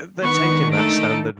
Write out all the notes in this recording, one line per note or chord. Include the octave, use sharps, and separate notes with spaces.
D#3 G#3 B3 D4 C#6
A3 D#4 A4 D7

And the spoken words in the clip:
they're taking that standard